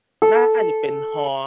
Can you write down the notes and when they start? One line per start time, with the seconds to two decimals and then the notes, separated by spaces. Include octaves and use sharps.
0.22 A4